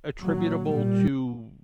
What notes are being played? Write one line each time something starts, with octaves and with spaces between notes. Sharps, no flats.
A#2 F#3
A#2 G3